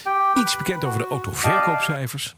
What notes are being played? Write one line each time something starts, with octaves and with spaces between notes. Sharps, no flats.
G4 G5
B4
F#4
G4 D5 D#5 F5 A5 D6
F5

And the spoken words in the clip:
Iets bekend over de autoverkoopcijfers.